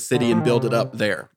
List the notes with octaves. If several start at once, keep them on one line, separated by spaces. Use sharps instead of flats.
D3
A#2
F3
D#3
C3